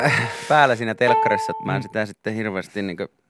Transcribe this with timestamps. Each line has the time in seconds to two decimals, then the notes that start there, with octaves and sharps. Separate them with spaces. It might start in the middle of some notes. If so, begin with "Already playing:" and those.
Already playing: A#4
1.07 A4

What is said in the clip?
päällä siinä telkkarissa, että mä en Mm. sitä sitten hirveästi niin